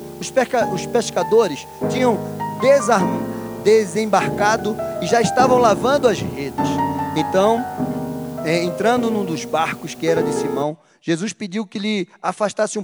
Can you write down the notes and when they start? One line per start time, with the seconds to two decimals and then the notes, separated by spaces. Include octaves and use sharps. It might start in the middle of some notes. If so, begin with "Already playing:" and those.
Already playing: D#2 D3 F3 G#3
0.61 D#2 D3 G3 G#5
1.21 A5
1.81 G#2 D#3 G#3 B3
2.40 A#5
2.60 C6
2.80 D6
2.99 A#1 A2 F3 A3 C4 A#5
4.20 E1 D#2 D3 F3 G#3 G#5
4.39 F#5
4.59 F#5
4.79 E5
4.95 D#5
5.09 F5
5.24 G5
5.38 E1 D2 C#3 F3 A3 G#5
6.58 G#1 F#2 D3 F#3 A5
6.78 A#5
6.99 A5
7.18 G#5
7.38 G5
7.58 F#5
7.78 E2 C3 D#3 G3 A#3
8.38 E5
8.52 D#5
8.67 C5
8.83 B4
8.96 C2 B2 F#3 A#3 A#4
10.08 G#4
10.16 C2 C3 F3 A#3 A4
10.36 G#4